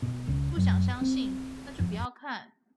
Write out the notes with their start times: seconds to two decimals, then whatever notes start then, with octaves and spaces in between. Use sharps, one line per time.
0.02 B2
0.27 C#2
0.57 F#2
1.01 C4
1.79 F2